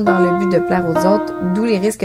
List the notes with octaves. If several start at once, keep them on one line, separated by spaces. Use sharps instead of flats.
F4
D#4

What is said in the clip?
dans le but de plaire aux autres, d'où les risques